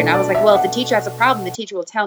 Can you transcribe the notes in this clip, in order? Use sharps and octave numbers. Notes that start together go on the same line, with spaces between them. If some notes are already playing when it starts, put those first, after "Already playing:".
Already playing: B2 A3 D4
D5
E5
F#5